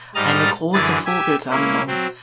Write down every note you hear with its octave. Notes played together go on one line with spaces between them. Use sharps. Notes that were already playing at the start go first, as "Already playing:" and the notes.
G#2 G3 D#5 A#5 F6 A6
F#2 D3 E3 G#4 A6
G4 E5 G#5
A#3 C#4 E4
F#3 C4